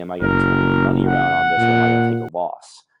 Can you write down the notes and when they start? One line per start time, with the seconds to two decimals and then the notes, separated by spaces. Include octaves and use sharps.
0.22 F#1 A#4
1.07 F#5
1.58 A#2